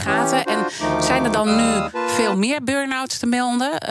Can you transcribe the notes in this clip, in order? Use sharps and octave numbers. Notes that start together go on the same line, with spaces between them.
E3 C#4 G4
D4 F4 F#4 C5
D2 D#3 F3 A3 D#4 D6
D#2 G3 G#3 F5 D#6 E6
A#3 F4 B4 A5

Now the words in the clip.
gaten. En zijn er dan nu veel meer burn-outs te melden